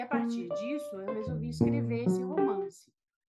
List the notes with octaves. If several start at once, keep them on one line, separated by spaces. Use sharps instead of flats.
A#3
D5
C5
D#2
A#2
F#3
G4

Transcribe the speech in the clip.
a partir disso eu resolvi escrever esse romance